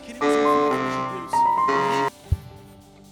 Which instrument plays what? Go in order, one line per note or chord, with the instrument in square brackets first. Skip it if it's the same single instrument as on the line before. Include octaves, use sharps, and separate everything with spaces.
[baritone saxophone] D3 [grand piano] D6
[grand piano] C6
[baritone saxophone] C3
[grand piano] A#5
B5
C6
[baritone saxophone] C#3 [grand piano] C#6